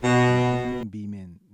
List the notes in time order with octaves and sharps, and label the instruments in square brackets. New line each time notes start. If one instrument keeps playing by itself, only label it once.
[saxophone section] B2